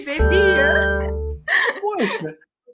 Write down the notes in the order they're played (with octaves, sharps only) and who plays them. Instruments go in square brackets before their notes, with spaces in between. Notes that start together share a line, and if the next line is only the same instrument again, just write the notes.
[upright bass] D2 [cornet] G3 [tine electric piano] A4 [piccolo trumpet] G6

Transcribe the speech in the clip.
bebia. Poxa,